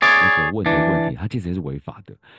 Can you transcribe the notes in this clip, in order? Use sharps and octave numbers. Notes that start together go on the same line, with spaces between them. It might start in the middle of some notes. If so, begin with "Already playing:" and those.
G#4 C#5 D5
E3 D4